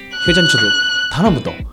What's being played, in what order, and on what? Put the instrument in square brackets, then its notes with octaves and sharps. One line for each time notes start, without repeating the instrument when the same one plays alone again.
[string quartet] F#6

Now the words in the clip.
ひかりちゃんにちょっと頼むと